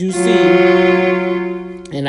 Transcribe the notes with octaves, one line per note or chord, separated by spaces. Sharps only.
F#3 F4